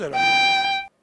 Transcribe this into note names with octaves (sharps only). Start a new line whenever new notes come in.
G5